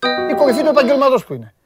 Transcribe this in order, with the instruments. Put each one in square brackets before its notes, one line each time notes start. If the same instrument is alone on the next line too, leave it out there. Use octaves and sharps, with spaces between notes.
[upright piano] B3 [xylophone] D#5 G5 D#6 G6
[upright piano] F#4
G4
E4
D#4
E4